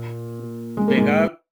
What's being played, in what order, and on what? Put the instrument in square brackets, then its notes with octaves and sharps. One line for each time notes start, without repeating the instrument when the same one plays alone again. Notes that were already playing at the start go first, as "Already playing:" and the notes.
Already playing: [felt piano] A#2
G#3
A#3
G#2 G#3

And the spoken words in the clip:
de Gad,